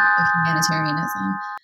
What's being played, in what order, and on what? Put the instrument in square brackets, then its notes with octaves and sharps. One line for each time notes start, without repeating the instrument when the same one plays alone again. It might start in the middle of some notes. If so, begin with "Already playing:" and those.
Already playing: [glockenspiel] G#5 C6 D#6 F#6 G6 A6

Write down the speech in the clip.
of humanitarianism